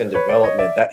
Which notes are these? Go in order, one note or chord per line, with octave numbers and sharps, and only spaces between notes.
B4 C#5
C5 D5
C#5 D#5
D5 E5